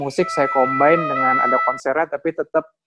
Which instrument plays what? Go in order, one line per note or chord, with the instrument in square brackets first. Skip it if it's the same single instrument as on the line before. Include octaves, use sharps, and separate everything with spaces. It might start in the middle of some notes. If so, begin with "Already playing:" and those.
[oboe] E5
D#5
E5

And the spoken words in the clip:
musik saya combine dengan ada konsernya tapi tetap